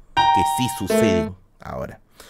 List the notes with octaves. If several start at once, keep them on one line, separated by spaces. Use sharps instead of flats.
G5 A#5
A3